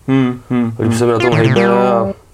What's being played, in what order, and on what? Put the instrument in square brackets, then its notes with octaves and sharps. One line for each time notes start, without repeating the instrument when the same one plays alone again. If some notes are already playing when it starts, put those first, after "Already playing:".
[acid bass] F4
D#3
C3
G3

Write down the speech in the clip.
Hmm, hmm, líp hmm. se mi na tom hejbe a